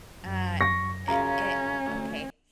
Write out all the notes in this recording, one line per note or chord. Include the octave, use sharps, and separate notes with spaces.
F#2
C#6 A#6
F#2 C#3 C#4 F4 A#5
D2